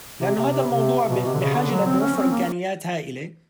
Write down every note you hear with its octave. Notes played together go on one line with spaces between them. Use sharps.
C3
C3
C3
C3
B2
C3
D3
C#3
D3
F#3
C4
C#4
C4
A#3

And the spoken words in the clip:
لأنه هذا الموضوع بحاجة لتوفر إمكانيات هائلة